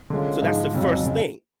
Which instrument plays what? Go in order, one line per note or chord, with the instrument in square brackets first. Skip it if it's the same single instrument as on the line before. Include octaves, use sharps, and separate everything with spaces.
[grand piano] D3 G#3 C#4 F4
G#2 F3 G#3
F2 C#3 F#3
C#3 G#3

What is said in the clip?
Mm-hmm. So that's the first thing.